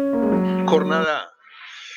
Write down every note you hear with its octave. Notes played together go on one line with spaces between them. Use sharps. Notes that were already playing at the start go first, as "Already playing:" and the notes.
Already playing: C#4
A#3
G#3
F#3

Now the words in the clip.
jornada